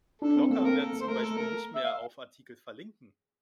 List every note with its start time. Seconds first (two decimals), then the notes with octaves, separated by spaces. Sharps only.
0.21 D4 A4
0.36 C4
0.50 A#3 A4
0.59 C4
0.64 A#3 A#4
0.79 A4
0.93 A#3
1.00 C5
1.08 A3 A#4
1.22 A4
1.31 A3
1.37 A#3 A#4
1.75 E5
1.84 F5